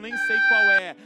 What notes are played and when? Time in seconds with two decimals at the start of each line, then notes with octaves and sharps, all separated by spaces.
0.12 G5